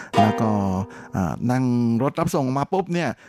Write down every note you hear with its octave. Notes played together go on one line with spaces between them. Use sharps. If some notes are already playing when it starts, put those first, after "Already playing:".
B3 G4 A#4 C5 F5 G5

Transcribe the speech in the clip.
แล้วก็นั่งรถรับส่งมาปุ๊บเนี่ย